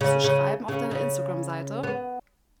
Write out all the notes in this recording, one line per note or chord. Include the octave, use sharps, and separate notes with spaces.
C#3
C#3
C#3
C#3
B3